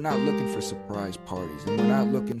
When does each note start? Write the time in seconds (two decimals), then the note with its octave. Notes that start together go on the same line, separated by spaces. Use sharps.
0.10 G#3 G4 A#4
0.52 G2
0.94 F3
1.36 D3
1.67 A#4
1.77 G#3 F4 G#4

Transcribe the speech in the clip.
not looking for surprise parties, and we're not looking